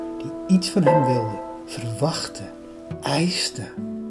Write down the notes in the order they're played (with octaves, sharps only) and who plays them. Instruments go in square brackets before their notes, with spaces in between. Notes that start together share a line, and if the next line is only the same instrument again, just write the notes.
[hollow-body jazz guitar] C5 A5 B5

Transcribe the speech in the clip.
die iets van hem wilde, verwachtte, eiste.